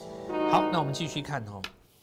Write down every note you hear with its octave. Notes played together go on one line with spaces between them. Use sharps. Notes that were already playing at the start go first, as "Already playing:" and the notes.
Already playing: A2 E3 G3
D#4 F#4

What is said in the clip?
好，那我们继续看哦。